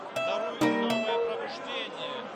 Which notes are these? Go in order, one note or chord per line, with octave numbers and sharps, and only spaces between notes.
E5
G3 A#3 D#4 A#4
E5
A#4